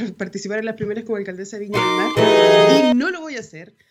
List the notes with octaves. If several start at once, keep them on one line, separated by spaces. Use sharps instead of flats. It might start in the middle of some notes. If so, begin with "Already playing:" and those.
D#4 F#4 A#4 C6 D6
E3 F#3 A3 D#4 G4 G#4 D#5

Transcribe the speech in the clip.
participar en las primeras como alcaldesa de Viña del Mar y no lo voy a hacer